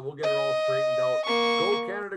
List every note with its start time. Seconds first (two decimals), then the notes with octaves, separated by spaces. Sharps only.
0.22 D#5
1.25 A#3 C#6